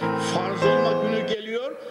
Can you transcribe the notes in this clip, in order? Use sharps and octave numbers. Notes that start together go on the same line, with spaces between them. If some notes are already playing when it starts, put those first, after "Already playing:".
Already playing: A2 E3 A3 C4 A#4
E3 G#3 B3 C5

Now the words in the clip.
farz olma günü geliyor.